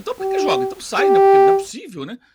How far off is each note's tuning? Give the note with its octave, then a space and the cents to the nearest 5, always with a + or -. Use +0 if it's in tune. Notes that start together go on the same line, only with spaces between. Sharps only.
G4 -25
G4 -5